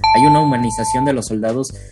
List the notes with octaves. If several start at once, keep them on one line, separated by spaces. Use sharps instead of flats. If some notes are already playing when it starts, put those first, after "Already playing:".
A5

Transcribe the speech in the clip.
Hay una humanización de los soldados